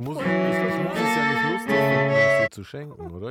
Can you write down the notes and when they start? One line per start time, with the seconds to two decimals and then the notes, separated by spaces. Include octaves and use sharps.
0.19 E3 F#3
0.94 A#3 A4
1.66 C#3 A3
2.08 C#5 E5